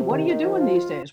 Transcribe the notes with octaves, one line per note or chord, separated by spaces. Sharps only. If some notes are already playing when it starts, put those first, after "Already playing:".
Already playing: C3
D#3
D#3
F3
F4
F4